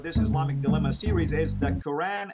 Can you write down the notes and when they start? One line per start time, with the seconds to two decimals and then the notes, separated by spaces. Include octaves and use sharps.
0.15 D2 G#2 G#3 A3
0.33 C#3
0.67 C2 C#3 F#3 A3
1.06 D#2 G#2
1.28 G1
1.62 D1 G1 F2 C#4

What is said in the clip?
this Islamic Dilemma series is The Quran